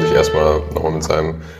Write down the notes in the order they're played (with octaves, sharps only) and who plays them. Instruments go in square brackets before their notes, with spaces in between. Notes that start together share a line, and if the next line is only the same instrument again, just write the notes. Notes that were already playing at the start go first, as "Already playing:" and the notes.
Already playing: [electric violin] A4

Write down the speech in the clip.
sich erstmal nochmal mit seinem